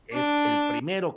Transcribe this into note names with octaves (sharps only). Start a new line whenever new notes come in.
D4